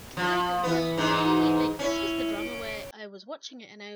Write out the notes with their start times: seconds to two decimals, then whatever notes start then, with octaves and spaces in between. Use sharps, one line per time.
0.17 F3
0.63 E3 B3
0.97 G#2 D#4
1.79 C#4 E4
2.37 D7